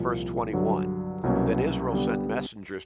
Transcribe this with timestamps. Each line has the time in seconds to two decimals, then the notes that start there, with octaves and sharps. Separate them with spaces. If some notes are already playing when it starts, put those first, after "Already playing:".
Already playing: C2 A#2 F3
0.53 G2 D3 F#3
1.23 C2 B2 F#3 A#3 C#4
1.93 D3 G3 B3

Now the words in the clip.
verse 21. Then Israel sent messengers